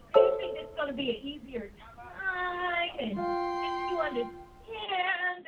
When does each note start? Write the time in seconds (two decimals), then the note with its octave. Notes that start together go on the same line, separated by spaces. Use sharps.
0.14 A4 C5 C#5 E5 A5 E6
3.16 F4 F5 G5 C6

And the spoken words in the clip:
they think it's going to be an easier time, and, and you understand hands